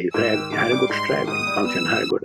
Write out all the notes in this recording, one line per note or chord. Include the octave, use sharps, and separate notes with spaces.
G#2 E6
D#3
G#2 D6
G3
G#2 C6
D#3
G#2 D#6
G3
B3 E6
E3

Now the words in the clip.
i, trä, i herrgårdsträdgården. Det fanns ju en herrgård